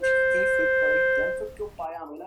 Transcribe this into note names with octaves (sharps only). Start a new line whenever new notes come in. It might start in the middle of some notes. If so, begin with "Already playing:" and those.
C5